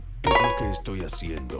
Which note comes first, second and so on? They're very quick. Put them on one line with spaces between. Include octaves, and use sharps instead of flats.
A#4 C#5 B5 B4 G#5